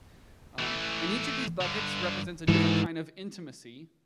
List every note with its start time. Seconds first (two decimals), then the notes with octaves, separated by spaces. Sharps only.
0.59 E3 A3
1.61 G2 D3
2.48 G#2 D#3 E3 A4